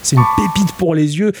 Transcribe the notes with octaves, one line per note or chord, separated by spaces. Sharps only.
A5 B5 C#6 D6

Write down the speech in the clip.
C'est une pépite pour les yeux.